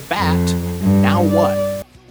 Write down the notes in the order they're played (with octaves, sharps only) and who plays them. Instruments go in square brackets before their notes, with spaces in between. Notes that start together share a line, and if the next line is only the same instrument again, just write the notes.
[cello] F2
G2
D5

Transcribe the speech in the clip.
bat. Now what?